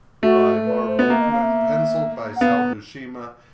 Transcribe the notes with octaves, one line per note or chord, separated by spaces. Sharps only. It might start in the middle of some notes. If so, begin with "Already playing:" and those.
A3 F#4
B4
C5
B3
A#3 E5
D#5
F5
E5
F#5
B3 F5
F#5